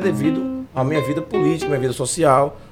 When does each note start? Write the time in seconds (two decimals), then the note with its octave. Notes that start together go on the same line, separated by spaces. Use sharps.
0.01 G#2
0.24 C4
0.77 C3
0.95 C5
1.34 F#4
1.62 G4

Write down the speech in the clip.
devido à minha vida política, minha vida social.